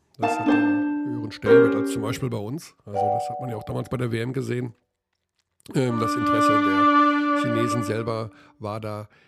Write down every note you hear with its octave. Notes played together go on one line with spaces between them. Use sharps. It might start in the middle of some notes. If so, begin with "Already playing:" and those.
D#4 F5 A5
D4 C5 A5
C#4 G4 A#4 C5
B4 D5 F#5 G5
D4 D5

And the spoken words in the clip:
Das hat einen höheren Stellenwert als zum Beispiel bei uns. Also das hat man ja auch damals bei der WM gesehen. Ähm, das Interesse der Chinesen selber war da